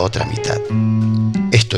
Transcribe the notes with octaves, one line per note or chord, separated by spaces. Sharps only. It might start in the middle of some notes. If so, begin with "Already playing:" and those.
A5
G#4
A2
G3